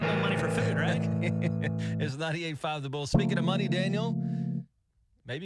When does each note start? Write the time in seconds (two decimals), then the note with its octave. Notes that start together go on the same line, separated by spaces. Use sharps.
0.01 A2 E3 A#4 B4 G#5
3.14 C#3 F3 A3 A#3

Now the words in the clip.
little money for food, right? it's 98.5 the Bull. Speaking of money, Daniel, maybe